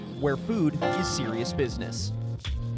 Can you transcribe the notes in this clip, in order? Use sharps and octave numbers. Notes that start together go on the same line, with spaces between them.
C4 D4 F4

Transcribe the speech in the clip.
where food is serious business.